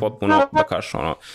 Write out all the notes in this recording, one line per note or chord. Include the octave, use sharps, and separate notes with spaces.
D#4
C#4
D#4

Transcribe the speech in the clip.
potpuno, da kažeš ono,